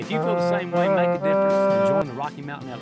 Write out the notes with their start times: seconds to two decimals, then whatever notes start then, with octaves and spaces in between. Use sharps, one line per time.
0.12 D#3
0.23 F3
0.72 F3
0.85 G3
0.99 F3
1.20 G3